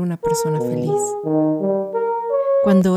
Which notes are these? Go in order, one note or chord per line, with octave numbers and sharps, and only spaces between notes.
A#4
B2
G#4
D#3
G3
A#4
C#5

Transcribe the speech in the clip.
una persona feliz. Cuando